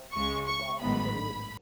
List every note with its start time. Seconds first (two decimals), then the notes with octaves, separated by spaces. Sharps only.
0.14 C#2 C#3 G#3 C#6
0.47 C#6
0.81 A1 G#2 D#3 F#3 B3 B5